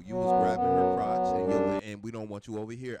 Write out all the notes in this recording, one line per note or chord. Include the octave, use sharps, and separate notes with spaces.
F#3
B3
F#2
F#2 B3
F#3
F#3
F#2
G3 D4